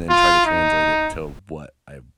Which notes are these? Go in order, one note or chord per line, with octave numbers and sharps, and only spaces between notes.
F4
D#4